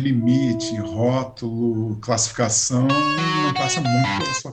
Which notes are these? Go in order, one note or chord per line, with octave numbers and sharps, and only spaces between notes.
E4
C#5
F#3
F#4
F5
G2
C5